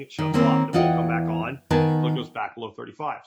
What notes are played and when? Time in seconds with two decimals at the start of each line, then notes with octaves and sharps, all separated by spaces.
0.18 D#3
0.34 D#3 A#3 C4 C#4 D#4
0.73 E2 E3 F4 D#5 F#5 G5
1.70 D#3 B3 A#4 B4 G#5 A5